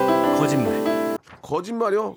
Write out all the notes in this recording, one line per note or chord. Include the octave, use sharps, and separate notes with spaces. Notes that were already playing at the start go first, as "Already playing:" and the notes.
Already playing: C3 G3 G4 B4 C5
E4
D4
A3
E4